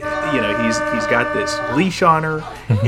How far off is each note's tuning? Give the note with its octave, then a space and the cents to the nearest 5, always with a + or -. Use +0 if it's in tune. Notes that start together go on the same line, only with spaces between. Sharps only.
D#4 -45 D5 +0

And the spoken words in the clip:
you know, he's he's got this leash on her. Mm-hmm.